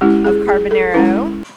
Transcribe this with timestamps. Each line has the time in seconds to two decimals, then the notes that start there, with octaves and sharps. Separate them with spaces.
0.01 G#3 C#4 E4 G4
0.24 G#4
0.48 G#4
0.71 A4
0.94 G#3 C#4 E4 B4